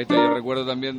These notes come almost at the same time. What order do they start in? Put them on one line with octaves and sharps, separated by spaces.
D4 D5 A#4